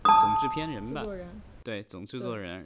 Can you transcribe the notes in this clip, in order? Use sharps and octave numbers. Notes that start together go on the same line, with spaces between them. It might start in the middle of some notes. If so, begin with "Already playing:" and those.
A5 D#6